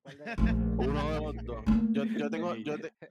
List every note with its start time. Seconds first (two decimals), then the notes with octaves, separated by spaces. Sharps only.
0.38 A#1 A3
1.66 A3 A#3